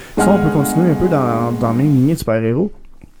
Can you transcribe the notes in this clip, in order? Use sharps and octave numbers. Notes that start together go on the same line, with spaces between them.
G1 G#3 D#5 F#5 G#5 F6